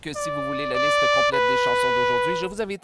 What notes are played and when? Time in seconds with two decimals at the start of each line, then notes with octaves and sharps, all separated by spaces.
0.15 D5
0.74 D5
1.33 B4